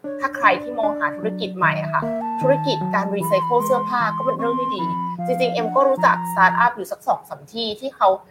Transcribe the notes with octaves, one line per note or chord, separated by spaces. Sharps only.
D4 C#5
C#5
D4 D5
D4
F#3
D#3 D#5
E5
A#3 E5
A5
D#3
F#3
E3 B5
C6
B5
G#3 C6
E3 C6
C4 C6 C#6
F3 B5
F3 F5
D4 F#5
F3 A#5
F3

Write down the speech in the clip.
ถ้าใครที่มองหาธุรกิจใหม่อะค่ะธุรกิจการรีไซเคิลเสื้อผ้าก็เป็นเรื่องที่ดีจริงๆ เอ็มก็รู้จักสตาร์ทอัพอยู่สักสองสามที่ที่เขา